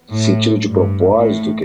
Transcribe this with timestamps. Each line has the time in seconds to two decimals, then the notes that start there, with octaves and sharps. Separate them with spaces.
0.11 A2
0.67 G2
1.14 A2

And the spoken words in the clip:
sentido de propósito que